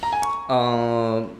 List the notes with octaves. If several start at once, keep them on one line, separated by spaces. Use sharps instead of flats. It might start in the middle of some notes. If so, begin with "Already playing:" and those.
A#5
G#5
C#6